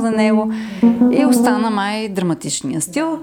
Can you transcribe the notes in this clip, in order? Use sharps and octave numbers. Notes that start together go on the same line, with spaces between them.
A3
A#3
B3
C4
B3
A#3
B3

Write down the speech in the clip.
за него. Да. И остана май драматичния стил, да.